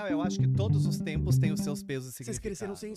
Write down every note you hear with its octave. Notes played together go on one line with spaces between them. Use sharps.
D4
G3
C3
G2
D3
G3
G3
D2
C3
G3
G3